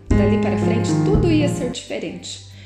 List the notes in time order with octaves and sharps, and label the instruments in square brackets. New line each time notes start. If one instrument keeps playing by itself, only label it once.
[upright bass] G#2 [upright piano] G#3
[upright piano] F3
D#3
[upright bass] A#2 [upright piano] G#3
[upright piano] F3